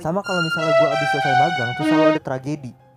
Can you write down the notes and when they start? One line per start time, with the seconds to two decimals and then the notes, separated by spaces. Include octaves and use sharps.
0.24 F6
0.58 E5
0.90 G5
1.20 F#5
1.80 D#4